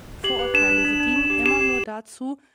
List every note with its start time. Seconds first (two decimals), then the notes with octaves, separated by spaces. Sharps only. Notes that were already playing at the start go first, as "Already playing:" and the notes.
0.24 G4 F#7
0.39 B4
0.54 D4 E7
0.69 D4
0.85 D4
1.00 D4
1.16 D4
1.30 G4
1.46 G4 E7
1.61 G4